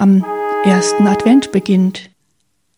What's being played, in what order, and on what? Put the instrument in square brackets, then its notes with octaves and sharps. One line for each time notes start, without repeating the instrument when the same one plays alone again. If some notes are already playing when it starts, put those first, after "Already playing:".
[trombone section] D#4 G#4